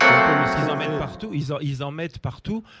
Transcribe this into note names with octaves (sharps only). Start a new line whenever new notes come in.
F#3 A3 A#3 C4 F#5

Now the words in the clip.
Qu'on peut le Parce qu'ils en mettent partout, ils en, ils en mettent partout.